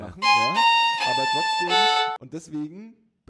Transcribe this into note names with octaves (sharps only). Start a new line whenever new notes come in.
G#5 C6
A#5
A5
A4 F#5